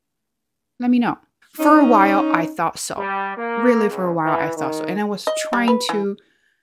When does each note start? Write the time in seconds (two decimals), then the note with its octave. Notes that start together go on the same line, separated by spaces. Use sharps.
1.59 C#4 D#4
2.97 G3
3.36 A#3
3.90 C#2
4.25 E3
4.56 D#3
5.27 D#5
5.53 G3
5.68 B4
5.89 E3